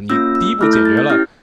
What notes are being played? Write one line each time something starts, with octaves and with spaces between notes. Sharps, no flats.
A#3 C#4 F4 E6
E6
A3 E4 A4 F6
G6
A6
G6
C#4 E4 G4 F6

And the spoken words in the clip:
你第一步解决了